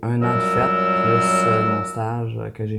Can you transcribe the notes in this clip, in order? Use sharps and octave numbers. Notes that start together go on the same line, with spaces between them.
F#2 A#2 F#3 G3 A#4 E6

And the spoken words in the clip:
un an de fête plus euh, mon stage que j'ai